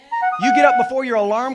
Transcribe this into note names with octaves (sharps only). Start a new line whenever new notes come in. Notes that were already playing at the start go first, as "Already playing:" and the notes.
A#5
F#5
D#6
F#5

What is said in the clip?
You get up before your alarm